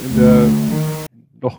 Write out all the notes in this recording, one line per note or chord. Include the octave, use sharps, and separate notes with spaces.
D2
D#3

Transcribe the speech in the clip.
in der noch